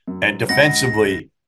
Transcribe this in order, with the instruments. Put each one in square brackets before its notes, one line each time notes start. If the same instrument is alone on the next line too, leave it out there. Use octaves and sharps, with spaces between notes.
[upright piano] F#2
[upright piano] C#2 F#5 C#7 [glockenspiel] A#6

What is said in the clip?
And defensively,